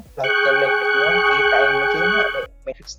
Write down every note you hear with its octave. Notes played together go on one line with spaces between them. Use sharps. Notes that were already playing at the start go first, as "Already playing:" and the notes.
G#4 G5 C#6 F#6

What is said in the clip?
ප්ලක් කරලා ඉන්න පුළුවන් ඒ ටයිම් එකේම මෙටික්ස්